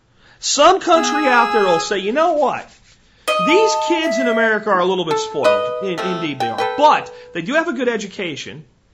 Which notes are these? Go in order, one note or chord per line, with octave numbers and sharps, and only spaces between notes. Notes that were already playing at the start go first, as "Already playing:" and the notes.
B3 G#4 E6
G#5
D#5
A5
E5
A4
B4 D#5
F3 A3 C4
G5
A4 B4 G5